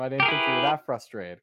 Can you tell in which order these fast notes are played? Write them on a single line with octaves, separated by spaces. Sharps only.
G4 A#4 G#4 E4 B4